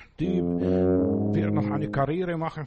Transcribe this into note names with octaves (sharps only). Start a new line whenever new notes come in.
F2
F#2
G#2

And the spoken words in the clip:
die werden noch eine Karriere machen.